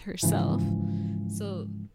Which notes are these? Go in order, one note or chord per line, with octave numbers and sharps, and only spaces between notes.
G#2 C#3 E3 F3